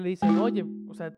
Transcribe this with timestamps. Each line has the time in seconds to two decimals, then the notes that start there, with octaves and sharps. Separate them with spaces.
0.22 G#3
0.29 E4
0.36 F#4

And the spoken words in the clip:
le dicen, oye, o sea,